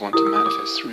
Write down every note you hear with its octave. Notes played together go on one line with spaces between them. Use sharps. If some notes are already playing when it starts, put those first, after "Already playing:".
E4 G4 A#4 D#6
E6
D#6
D6